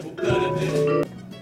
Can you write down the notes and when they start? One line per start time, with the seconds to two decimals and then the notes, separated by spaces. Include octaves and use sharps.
0.18 F4 F#4 G#4 E5
0.29 F#5 B5
0.42 D#3 C#5
0.68 C#4 A4 D5
0.87 D4 E4 F4 A#4 B4 D5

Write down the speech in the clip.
buscarte,